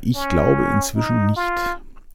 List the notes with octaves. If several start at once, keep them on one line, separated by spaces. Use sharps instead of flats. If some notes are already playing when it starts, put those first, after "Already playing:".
C#4
D#4
F4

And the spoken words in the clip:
Ich glaube inzwischen nicht.